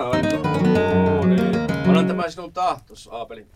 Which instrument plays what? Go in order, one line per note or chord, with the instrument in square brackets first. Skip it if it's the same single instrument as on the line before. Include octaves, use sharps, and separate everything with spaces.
[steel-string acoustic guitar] D#2 D#4
D#4
D#2 C#5
D#3 B4
C#4
F#3
B3
F#2 G#3
F#2
D#3
F#3
D#2 A#3
D#2 A#3
C#3 G#3
F#3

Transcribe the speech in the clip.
juone. Onhan tämä sinun tahtos, Aapeli.